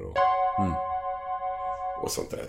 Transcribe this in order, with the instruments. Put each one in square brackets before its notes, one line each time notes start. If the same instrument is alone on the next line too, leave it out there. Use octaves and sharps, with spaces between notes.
[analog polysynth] C#5 F#5 C6